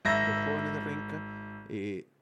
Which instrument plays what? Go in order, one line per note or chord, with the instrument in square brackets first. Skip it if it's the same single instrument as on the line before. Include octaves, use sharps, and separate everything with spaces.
[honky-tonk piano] G#1 E5 A#6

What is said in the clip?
los jóvenes de Renca, eh,